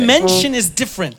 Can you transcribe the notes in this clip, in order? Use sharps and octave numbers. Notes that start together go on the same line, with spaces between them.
F#3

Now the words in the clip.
dimension is different.